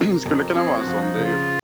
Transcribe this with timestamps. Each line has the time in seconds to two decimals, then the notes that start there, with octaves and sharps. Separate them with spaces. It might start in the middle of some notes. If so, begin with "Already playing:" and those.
Already playing: C3
0.10 A#4
0.26 F2
0.55 C4 G#4
0.78 F#4
0.87 F3
1.01 D#4
1.17 C#3
1.24 F4